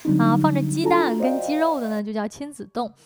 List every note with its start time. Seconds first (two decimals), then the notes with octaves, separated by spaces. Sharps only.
0.05 D3 F#3 G3 C4 D4 D#4
0.83 D4 F4 F#4 A4 A5 A#5
1.20 C5 D5 D#5 F5 G5